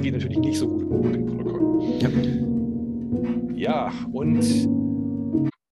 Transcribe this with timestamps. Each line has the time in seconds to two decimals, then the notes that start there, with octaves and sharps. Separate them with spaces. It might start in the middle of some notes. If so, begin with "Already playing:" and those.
Already playing: F#1 F#2 C#3 G#3
0.35 D#4
0.63 F4
0.91 B1 A#2 F3 G#3 F#4
1.45 F4
1.60 D#4
1.73 D#4
1.87 B3
2.01 F1 D#2 C#3 F#3 A#3
2.15 B3
2.29 B3
2.43 A#3
2.57 A#3
3.12 A#1 A#2 F3 B3
3.67 B3
4.22 A#1 G#2 D#3 A#3
4.36 B3
4.50 C#4
4.63 C#4
5.33 C#3 D#4